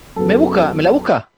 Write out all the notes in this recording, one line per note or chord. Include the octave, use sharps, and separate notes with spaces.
F#2 C#3 F#3 B3 A4